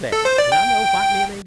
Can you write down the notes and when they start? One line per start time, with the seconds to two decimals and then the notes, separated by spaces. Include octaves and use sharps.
0.12 A4
0.25 C5
0.38 D5
0.52 G5